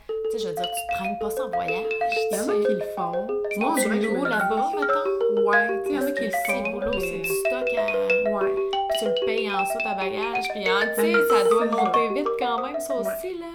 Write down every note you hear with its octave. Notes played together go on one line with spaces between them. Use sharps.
A4
A4
A4
F5
F#7
F5 F7
F5 E7
F5 D#7
A4
C5
F5
A4 E7
A4
E7
F5
A4 E7
D#5
G#4
C5
D#5
G5
C5
G#4
D#5
D7
G5 D#7
C5 B6
C7
G#4
B6
C5
D#5 F6
F#6
G5 F6
G5
G#4
F6
C#5 E6
G4
A#4
A#4
F5 G#6
G4
G4
C#5
C#5 A#6
F5 B6
C#7
C#5 D7
C#5 D#7
C#5
G4 F7
E7
G4
E7
G4
E5 E7
B4
E7
E5
D#7
B4
B4 E7
E5
G4
G4
G5 F#7
E5 F#7
B4
F#7
G4
G4 F7
G5 D#7
E7
E5
E7
G5
G4 D#7
G4
D#7
F#5 D#7
D7
D#5
A#4 C#7
D#5 A6
A#4
A#4 F6
A#4 E6
A#4
D#6
D#5
D6
F#5
D6
D#5 C#6
G4
A#4 D6
F#5
C5 D#6
E5
E5
E5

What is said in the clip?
tu sais, je veux dire, tu te traînes pas sans voyage. Il y en a qui le font. Sinon, on loues me là-bas, mettons. Ouais, tu sais, il y en a qui le font. si, boulot, mais- c'est du stock à... Ouais. Tu le payes en saut à bagage, puis en, tu sais, Ben, ça doit monter vite quand même, ça aussi, là.